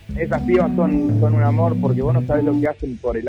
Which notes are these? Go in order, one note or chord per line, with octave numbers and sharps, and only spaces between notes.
C#2
B3
F#3
D4
A2
B3
F#3
B2
B2
D4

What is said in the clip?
Esas pibas son, son un amor porque vos no sabés lo que hacen por el